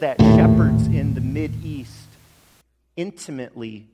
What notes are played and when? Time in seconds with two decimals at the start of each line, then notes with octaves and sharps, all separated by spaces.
0.19 A#1 D#2 A2